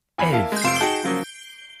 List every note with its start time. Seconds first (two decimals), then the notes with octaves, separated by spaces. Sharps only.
0.18 E2 G#5 B5
0.31 A#3 E4 F5 A5
0.52 G#3
0.64 F1 C3 F4 C6 E7
0.80 D#4 F#4 G#4 G5 A5
1.03 C#3 F3 F#3 A#3 F#4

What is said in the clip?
11.